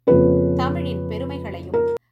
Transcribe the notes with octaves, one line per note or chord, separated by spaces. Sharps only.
F2 C#3 F3 A#3 C#4 B4
A#4